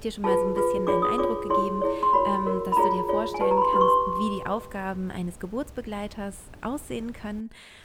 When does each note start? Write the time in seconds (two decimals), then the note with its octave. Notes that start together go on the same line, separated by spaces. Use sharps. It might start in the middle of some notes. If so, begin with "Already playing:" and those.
0.24 F4 G#4 B4 A5
0.56 F4 G#4 B4
0.87 D4 F4 G#4 C#5 D6
1.02 D#6
1.18 D4 F4 G#4 C#5 D6
1.50 E4 G#4 C#5 C6
1.81 E4 G#4 C#5
2.03 C6
2.13 F#4 A#4 C#5 B5
2.46 F#4 A#4 C#5
2.72 B5
2.77 F4 G#4 C#5 A#5
3.09 F4 G#4 C#5
3.34 G#5
3.40 D4 G4 B4 A5
3.51 A#5
3.58 B5
3.62 C6
3.73 D4 G4 B4 C6
3.81 C#6
3.88 C6